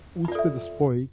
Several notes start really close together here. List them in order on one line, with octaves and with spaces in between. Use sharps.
B5 F4 D5 A4 E5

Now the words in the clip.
uspe da spoji